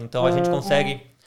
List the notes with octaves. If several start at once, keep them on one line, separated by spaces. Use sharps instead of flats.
F3
G3